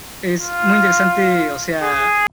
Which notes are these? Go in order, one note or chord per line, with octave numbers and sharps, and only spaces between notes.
F4
G#4